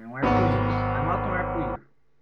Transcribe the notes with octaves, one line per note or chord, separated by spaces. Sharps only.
G#1 G#2 F#3 B3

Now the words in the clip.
um arco-íris. Anota um arco-íris.